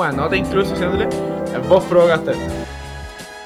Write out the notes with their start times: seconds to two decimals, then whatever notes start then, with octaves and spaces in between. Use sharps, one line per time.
0.13 E2 D4
0.31 C4
0.51 E3 G3
0.70 E4
0.88 E2 G4
1.05 C5
1.14 D5
1.26 E3 G3
1.39 C5
1.63 E2 A4
2.02 E3 G3
2.15 E4
2.39 E2 D5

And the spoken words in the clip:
una nota incluso diciéndole, vos provocaste esto.